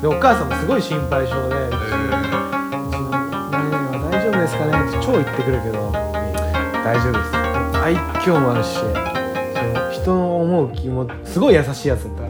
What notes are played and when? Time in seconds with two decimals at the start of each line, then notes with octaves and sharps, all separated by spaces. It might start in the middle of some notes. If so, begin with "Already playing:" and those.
Already playing: C#4
0.11 F3
0.31 A#3
0.51 C#4 G5
0.71 F3
0.91 F3
1.12 F3
1.31 A#3
1.51 A#3
1.71 G3 G5
1.92 C#4 G#5
2.12 C#4 C#5
2.23 C5
2.32 G3 C#5
2.52 C#4
2.72 C#3
2.93 C#3
3.12 C#4
3.32 G3
3.53 C#4
3.72 C#4
3.93 C#3
4.12 G#3 C5
4.33 A#2 A#4
4.52 A#2 C5
4.73 C#4 A#4
4.93 A#2 C#5
5.13 A#2 C5
5.27 A#4
5.33 A#2
5.40 C5
5.53 A#2
5.74 A#2
5.94 G#3
6.14 G#3
6.34 G#3
6.54 C#4 C5
6.74 A#3 A#4
6.94 A#3 F4
7.14 A#3 A#4
7.33 A#3 C5
7.44 C#5
7.54 C#4
7.74 A#3 E5
7.95 E4
8.15 E4
8.35 C#4
8.55 F3
8.75 F3
8.95 E4 F5
9.06 G#5
9.15 C4 G5
9.35 C4 G#5
9.55 C4 G#5
9.75 F3 G5